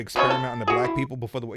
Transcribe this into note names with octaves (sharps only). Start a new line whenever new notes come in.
B2 C#4 E4 C#5
A4
F#4 G#4
E4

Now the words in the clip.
experiment on the black people before the war?